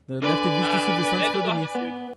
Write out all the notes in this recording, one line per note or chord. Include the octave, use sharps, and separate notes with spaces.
D3 B4 D5 G#5
B3